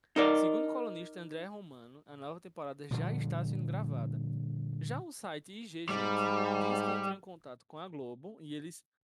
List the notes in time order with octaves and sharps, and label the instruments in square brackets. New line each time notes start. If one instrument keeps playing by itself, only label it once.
[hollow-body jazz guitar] D#4 A#4 D5
[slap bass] A#2 D3 F3 G3
[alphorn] G#2 [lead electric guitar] G3